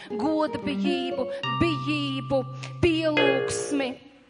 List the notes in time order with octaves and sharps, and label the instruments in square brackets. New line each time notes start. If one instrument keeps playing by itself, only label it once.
[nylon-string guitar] G#4
A#4
G3
F4
C#5
[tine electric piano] C3 D6 [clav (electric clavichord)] A#5
[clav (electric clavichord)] A#1 G#4 G#5